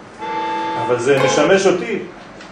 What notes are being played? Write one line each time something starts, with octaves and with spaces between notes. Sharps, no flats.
E3 A#3 A5
A3 B3 C#4 C5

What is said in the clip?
אבל זה משמש אותי.